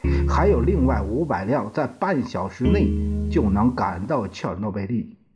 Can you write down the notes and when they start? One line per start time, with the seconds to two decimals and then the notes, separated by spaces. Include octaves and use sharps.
0.04 D2 C#3 F3
2.64 D#2 D#3 G#3